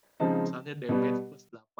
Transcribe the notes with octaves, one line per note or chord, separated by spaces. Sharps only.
C#3 F3 G#3 C4 D#4 A5
B2 G3 B3